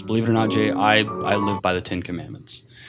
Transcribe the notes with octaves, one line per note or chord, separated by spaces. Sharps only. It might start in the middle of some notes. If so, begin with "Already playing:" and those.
Already playing: G2 F#3
F#2 C#3 F#3 C#6
A2 F#3 D6
C#6
B5
A5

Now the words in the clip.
Believe it or not, Jay, I I live by the Ten Commandments.